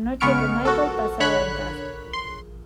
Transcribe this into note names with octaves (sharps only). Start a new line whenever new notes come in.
C#3 G#3 B3 C#6 F6 D7
F#4 A4
D3 C#5 B5 F#6
C6